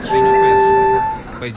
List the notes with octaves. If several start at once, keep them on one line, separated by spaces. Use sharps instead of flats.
G4 A5